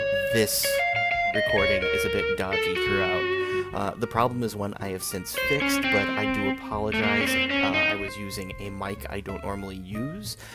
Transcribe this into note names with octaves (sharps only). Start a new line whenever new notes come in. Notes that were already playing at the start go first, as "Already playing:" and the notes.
Already playing: C#5
C#5
F5
F5
F5
D#5
D#5
C#5
A#4
A4
F#4
C5
C#4
C4
A3
A#3
C#4
C4
C#4
D#4